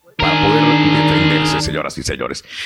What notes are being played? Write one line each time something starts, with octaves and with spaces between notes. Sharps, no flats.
D#3 D4 G#4 A#4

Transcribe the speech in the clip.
para poder defenderse, señoras y señores.